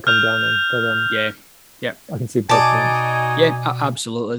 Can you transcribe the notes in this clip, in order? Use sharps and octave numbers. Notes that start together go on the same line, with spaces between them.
F6 G6 F7
B2 D#4 F#4 D5 D#5 G#5 A5